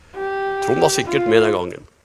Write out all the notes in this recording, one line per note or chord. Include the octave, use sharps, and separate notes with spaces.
G4
F4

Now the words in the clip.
Trond var sikkert med den gangen.